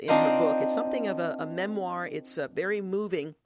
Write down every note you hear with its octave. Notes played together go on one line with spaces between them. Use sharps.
C4 D4 D#4 F4 C5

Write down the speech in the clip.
in her book. It's something of a, a memoir. It's uh, very moving,